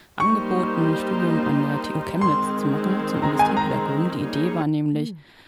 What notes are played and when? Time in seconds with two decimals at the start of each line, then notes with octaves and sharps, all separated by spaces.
0.20 G3 A#3 D#4 G4 C5 C#6
2.21 D#3 G#3 C4 C6
3.22 A#5
3.39 G#5
3.57 A#5
4.24 G3 A#3 D#4 G#4 C#5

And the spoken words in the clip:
angeboten, Studium an der TU Chemnitz zu machen zum Industriepädagogen. Die Idee war nämlich, mhm.